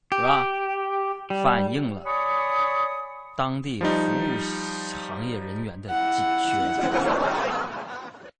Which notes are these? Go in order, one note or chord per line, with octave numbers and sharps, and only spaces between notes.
G4
G3
C#5 D5 G#5 B5 C#6 D#6
F3 G3 D#4
E4 F#5